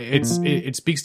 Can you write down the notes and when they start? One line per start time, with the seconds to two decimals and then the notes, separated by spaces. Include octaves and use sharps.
0.14 D3
0.22 A#2
0.30 F3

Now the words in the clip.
it's it, it, speaks